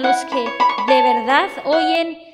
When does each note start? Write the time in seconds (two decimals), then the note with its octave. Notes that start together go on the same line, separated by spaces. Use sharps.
0.03 E4 F#5
0.32 B5
0.46 C#5
0.60 B5
0.69 C#6
0.78 B5
0.88 C#5 A5
1.30 C#5
1.72 C#5 F#5